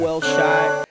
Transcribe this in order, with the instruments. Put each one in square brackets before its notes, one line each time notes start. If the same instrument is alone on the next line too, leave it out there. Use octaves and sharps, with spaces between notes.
[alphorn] D3 [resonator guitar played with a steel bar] C4 D4 [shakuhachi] C#5 [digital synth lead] F#6